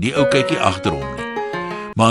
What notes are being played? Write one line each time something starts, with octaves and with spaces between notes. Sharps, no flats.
B3 C#5
F#3
F#3
C#4
G#4
G#3
A#3
G#4
F3
G#3